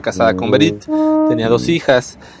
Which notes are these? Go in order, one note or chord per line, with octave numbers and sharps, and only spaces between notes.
F#2
G#2
D#4
B1